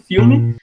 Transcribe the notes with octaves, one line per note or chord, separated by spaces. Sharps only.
A#2